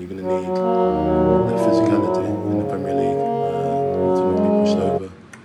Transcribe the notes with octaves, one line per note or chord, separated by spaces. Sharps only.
F#3
F#3
A#3
D#2
F#3
A#2
A#2
E4
G#2
F#3
G#2
G#2
C#3
C#3
A#3
A#3
C#3
C#3
F#2
F#3
F#2
G#3
F#2
C#3